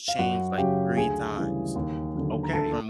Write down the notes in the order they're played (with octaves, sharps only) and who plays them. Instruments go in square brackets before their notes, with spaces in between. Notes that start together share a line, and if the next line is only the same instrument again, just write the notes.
[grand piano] F5
F#2 F#4 F#5
C#3 F#3 G4 G5
D2 G#4 G#5
C#3 E3 G3
D#2
D3 F#3
A#5
D2 A4 A5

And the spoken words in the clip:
changed like three times okay, from